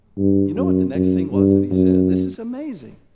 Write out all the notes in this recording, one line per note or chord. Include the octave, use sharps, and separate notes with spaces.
G2
F#2
F#2
G2
F#2